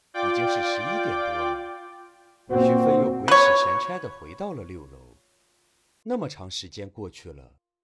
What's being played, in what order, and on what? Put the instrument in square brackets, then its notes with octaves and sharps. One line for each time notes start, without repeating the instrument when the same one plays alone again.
[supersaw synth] F4 D5 G5 D6
[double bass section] A#2 C4 [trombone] F#4
[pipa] B4 C#5